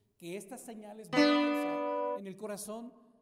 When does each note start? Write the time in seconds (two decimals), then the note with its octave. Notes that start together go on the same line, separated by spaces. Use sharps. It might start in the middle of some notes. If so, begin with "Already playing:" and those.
1.13 B3 D4